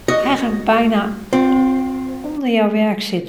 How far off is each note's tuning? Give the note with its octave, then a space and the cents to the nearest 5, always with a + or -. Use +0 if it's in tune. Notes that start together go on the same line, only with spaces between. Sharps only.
F#4 +0 D#5 +0
C4 +0 F4 +45